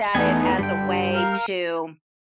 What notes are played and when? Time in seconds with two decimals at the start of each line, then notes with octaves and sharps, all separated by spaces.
0.15 E2 A3 B3 D#4 G#5
0.59 G2 D3 G3 G5
1.13 A#4 F5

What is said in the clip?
at it as a way to